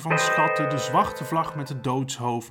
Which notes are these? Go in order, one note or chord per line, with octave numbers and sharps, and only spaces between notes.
A4 B4 C5 D#5 G5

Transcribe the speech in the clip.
van schatten, de zwarte vlag met het doodshoofd.